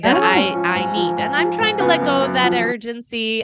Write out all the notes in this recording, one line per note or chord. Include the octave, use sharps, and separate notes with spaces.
F3 C#4
G#2
F3
G#2
F3
G#2
F3
G#2
C#3 B3
F#2
F#2
F3